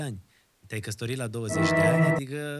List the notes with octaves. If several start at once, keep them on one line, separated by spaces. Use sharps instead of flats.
D#3 E3 E5